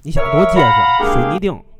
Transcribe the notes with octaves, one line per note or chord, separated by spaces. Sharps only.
A#4 C#5 E5
F5 F#5 A#5 B5
G#3 A#3 D4 G4 G#4 F5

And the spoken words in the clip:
你想多结实啊，水泥钉，